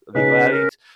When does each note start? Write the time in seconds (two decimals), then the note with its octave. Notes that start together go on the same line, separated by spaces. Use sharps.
0.14 C#3 G#3 D#4 B4
0.52 A#4